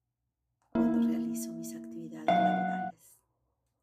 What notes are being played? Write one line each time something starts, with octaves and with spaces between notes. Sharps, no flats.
A#3 E4
F#3 F5 F#5